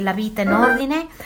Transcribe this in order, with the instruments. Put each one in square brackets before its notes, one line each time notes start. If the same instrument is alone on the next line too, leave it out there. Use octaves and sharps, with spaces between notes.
[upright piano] C#4 D#4 E4 [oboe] F5
[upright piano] A#4 G6 [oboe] G5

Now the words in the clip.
la vita in ordine?